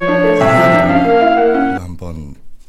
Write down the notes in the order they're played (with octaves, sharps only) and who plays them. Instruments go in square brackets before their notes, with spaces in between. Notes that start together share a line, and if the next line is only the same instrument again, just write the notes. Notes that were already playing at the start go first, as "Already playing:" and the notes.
Already playing: [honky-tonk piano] F3 [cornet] C#5
[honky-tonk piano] D4
A3
[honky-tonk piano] C3 [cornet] E5
[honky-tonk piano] F3
D4
[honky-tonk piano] C#4 [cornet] F5
[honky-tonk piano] A#3
E4
[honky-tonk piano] A#3 [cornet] F#5
[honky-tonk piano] C#4